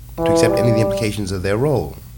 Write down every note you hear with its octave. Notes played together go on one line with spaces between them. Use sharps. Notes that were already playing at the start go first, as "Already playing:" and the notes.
E3
G3